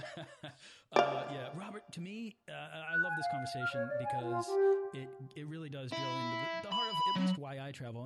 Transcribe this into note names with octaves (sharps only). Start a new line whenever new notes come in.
D5 F5
F#6
G#5
F5
F6
C#5
D5
G#5
F4
G4
E4
B5
F#3